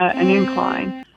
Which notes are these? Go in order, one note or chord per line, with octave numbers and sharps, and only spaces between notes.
C4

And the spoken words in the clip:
an incline.